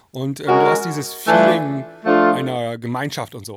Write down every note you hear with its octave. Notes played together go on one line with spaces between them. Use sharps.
G#3 C#4 F#4 A#4
E3 A3 D4 F4
F3 A3 D4 F4 A4